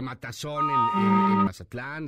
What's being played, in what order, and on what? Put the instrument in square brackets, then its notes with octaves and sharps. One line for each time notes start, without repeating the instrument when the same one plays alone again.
[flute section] A#5 D#6
[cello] G3